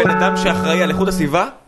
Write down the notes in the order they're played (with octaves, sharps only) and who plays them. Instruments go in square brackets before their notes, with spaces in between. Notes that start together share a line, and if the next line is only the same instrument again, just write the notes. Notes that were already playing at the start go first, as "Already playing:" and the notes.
[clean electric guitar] F#3 A4